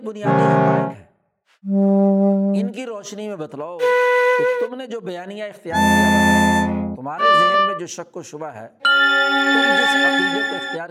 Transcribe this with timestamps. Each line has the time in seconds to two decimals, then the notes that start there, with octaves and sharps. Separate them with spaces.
0.25 C3 D#3 F3 F#3 A3 C#4
1.64 G3
3.80 B4
5.73 F2 G#3 A5
7.21 D5
8.85 C#4 G4 F6 A6 F#7